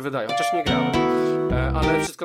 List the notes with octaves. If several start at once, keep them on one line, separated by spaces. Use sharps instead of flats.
D5 F5
C#3 E3 A3 B3 A#4 F#5
D#3 B3 E4 F#4
C2 G#3
D#3 G#3 G4 A#4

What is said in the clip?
wydaje, chociaż nie grałem. E, ale wszystko